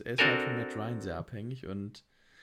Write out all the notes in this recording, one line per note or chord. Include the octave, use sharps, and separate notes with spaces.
C4 D4 F#4 A4 A#4 G#5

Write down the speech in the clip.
Er ist halt von Matt Ryan sehr abhängig und